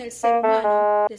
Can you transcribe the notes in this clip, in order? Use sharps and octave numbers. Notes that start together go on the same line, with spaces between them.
A#3
A3
G#3